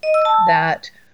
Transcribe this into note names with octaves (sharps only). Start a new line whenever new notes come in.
D#5
E6
A5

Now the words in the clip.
that